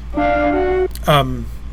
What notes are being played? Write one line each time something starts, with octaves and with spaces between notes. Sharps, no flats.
D4 F5
F#4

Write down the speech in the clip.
Um,